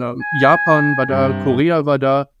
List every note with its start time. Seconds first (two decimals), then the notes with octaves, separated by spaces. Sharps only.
0.21 G#5
1.07 G2 C3